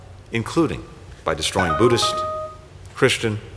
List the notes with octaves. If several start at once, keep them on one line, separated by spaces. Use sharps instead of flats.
F#5
D#5
C5
G#4
D#5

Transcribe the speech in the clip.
including by destroying Buddhist, Christian,